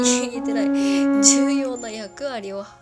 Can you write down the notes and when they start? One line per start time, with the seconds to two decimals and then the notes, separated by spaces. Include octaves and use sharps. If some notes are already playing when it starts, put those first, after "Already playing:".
Already playing: B3
0.35 C#4